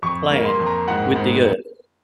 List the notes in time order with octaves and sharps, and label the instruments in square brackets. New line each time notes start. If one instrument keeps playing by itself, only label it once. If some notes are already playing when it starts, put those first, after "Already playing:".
[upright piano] F2 C#6
A#3
C6
F2
A#5
G#2 F#5
G#2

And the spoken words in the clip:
plan with the earth